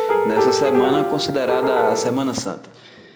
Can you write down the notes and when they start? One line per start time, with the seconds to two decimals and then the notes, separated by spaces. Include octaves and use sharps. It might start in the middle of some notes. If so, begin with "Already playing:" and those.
Already playing: A4 B4
0.09 G#4 A#4
0.36 G4 A4
0.64 G#4
0.75 G4
0.84 F#4
0.93 F4 G4
1.49 G4 A4
1.62 G#4 A#4
1.76 A4 B4
1.91 A4 B4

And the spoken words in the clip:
nessa semana considerada a Semana Santa?